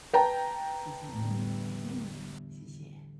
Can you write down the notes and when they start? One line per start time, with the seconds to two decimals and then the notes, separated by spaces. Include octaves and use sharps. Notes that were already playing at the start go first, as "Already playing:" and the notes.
0.13 B4 G5 A5 A#5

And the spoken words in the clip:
谢谢你，感谢你，谢谢，